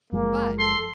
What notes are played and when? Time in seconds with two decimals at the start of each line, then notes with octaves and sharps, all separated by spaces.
0.12 F#1 F3 G#3 A#3
0.59 A4 C6